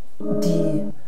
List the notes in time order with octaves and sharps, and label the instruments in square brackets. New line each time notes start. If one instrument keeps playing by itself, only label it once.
[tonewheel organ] G#3 D4 D#4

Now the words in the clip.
die,